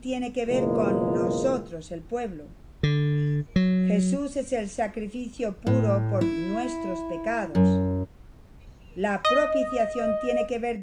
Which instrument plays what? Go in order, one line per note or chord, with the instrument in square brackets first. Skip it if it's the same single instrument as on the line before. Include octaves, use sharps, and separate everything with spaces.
[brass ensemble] F#1 B2 E3 G#3 A#3 F4
[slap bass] D3
F#3
[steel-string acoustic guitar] A2
E4
F#2
[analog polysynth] D#5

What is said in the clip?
tiene que ver con nosotros, el pueblo. Jesús es el sacrificio puro por nuestros pecados. La propiciación tiene que ver